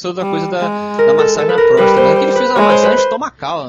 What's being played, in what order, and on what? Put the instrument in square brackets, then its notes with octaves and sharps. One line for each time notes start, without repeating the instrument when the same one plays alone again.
[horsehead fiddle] G3
G#3
[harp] A#4
A4
A4
B4
A#4
[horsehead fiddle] G3 [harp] B4
[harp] C5
C5
B4
[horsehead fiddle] G#3 [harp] C#5
[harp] C5
B4
C5